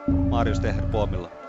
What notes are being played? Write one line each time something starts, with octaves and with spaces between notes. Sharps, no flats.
D1 G#1 F2 C#4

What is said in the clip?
Marius Teher puomilla.